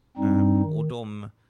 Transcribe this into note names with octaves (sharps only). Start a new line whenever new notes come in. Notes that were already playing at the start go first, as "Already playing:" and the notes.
G2 G3 C4 D#4
D#3